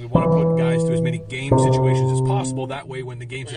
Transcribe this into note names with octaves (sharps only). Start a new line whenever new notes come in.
E3
C3